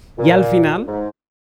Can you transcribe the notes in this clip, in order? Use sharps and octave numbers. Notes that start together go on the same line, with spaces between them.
A#2
G#2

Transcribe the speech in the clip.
Y al final,